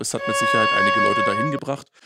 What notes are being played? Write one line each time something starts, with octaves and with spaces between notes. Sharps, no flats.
C#5